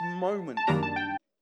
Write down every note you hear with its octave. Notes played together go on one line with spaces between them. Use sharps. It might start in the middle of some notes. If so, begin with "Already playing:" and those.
Already playing: A5
A5
F#2 D#3 G3 A#3 D4 A#5
A5
G5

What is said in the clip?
moment,